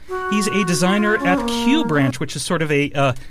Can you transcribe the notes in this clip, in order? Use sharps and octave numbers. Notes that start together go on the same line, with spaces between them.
F#4
F4
C#4
A#3
C#4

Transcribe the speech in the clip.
He's a designer at Q Branch, which is sort of a uh,